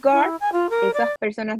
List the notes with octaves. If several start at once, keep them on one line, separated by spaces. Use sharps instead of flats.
E4
G#5
F4
A#4
D5